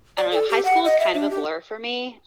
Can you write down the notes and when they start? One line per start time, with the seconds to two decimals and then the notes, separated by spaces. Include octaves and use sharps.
0.17 D5
0.31 A4
0.49 G4
0.65 F#5
0.85 D#5
1.00 E5
1.14 D4
1.31 G4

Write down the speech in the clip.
I don't know, high school is kind of a blur for me.